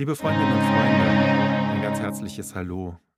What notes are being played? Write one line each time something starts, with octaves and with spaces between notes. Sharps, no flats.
G#2 C#3 C4 C#4 D#4